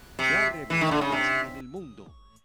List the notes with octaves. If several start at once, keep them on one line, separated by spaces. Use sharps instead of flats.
C3
E3
D#3
D3
C#3
C3